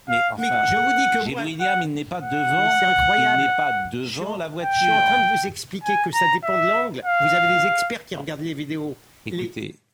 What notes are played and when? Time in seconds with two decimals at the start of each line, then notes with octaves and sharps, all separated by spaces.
0.09 F5
0.39 F#5
1.60 F#5
2.21 F#5
4.63 G5
5.84 G#5
6.14 A#5
6.44 E5
7.05 F5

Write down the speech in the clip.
Mais, enfin, je vous dis que moi, William, il n'est pas devant. C'est incroyable. Il n'est pas devant la voiture. Je suis en train de vous expliquer que ça dépend de l'angle. Vous avez des experts qui regardent les vidéos. Écoutez.